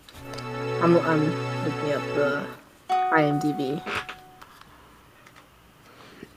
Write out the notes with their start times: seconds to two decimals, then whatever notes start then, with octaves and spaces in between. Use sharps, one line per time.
0.10 B2 C#4 A4 E6
2.89 F#4 D#6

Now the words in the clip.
I'm I'm looking up the IMDb.